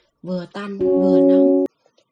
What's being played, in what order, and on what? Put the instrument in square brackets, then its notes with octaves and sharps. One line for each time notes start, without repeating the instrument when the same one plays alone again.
[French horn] C#4 [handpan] F#4